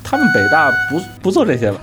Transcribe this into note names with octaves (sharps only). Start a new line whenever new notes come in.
F#5